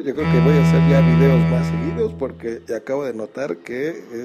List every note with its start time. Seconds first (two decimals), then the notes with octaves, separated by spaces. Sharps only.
0.18 E2 E3